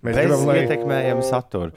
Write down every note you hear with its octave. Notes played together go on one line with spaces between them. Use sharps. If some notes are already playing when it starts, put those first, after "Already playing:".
A#2
C3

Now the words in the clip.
Mēs Bez gribam, lai- ietekmējama satura.